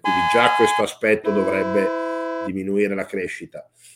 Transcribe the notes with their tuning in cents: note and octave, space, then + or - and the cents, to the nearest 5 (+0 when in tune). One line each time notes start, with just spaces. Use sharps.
G#5 +0 C6 -40
E4 +0 C5 -45